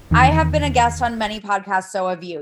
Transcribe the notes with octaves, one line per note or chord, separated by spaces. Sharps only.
E2 D#3